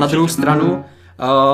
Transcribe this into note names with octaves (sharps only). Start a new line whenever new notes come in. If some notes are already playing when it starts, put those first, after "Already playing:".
Already playing: C3
C#3
D3
C#3